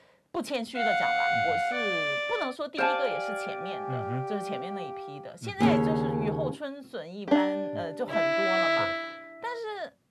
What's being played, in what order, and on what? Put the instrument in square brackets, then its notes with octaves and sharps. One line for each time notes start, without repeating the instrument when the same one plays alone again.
[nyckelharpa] F5 F#5
D5
[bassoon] G4 [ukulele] C5 A5 [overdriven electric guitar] D5 [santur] F5 G#5
[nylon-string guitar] D#2 C#3
[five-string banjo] D4 G4
[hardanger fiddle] E4